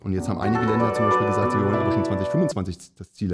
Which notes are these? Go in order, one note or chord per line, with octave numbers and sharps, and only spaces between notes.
E2
F#4
F#3
A4
B4
F#3 D5
D5
F#3 B4
B4
B2 D5
E4 D5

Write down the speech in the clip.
Und jetzt haben einige Länder zum Beispiel gesagt, sie wollen aber schon 2025 das Ziel